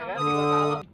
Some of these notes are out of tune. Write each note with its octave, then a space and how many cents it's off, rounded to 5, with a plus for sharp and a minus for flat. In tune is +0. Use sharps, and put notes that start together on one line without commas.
D3 +0 D#6 +0